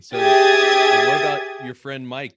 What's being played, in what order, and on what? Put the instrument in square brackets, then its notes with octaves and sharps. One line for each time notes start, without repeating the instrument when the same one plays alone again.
[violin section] G4 G#4 E5 D#6 G#6 A6